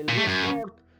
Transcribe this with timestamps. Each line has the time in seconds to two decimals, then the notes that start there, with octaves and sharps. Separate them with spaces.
0.09 A#2
0.17 A3
0.26 F#2